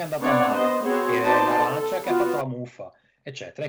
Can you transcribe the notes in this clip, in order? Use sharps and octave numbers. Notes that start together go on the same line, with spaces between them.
B3 C4 D4 C#5 D5 F#5
B3 C5 D#5
B3 C4 F#4 G#4 C5 C#5
B3 D#4 F#4 C5 D5 A5
A4
B3 F4 F#4